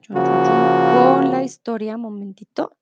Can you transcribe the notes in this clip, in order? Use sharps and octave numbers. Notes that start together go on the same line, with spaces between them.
C#3 F3 A#3 F#4